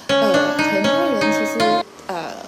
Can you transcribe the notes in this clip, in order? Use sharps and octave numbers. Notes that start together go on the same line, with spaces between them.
C#4
D4
D#4
C#4
D#4
F4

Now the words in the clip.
呃，很多人其实呃